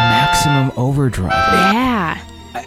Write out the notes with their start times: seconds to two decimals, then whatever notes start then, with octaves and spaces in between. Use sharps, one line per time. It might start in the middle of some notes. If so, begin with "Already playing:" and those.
Already playing: F5 A5
1.31 E5 G5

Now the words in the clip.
Maximum Overdrive. Yeah.